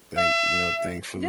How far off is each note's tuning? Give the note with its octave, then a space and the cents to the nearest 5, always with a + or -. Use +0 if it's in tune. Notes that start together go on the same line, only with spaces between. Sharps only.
E5 +35